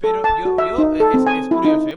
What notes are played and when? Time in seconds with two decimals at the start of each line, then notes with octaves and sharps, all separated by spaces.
0.04 A4
0.24 A5
0.45 F#4
0.58 E5
0.78 D#4
1.00 A4
1.14 C4
1.27 G#5
1.51 E4
1.65 D#4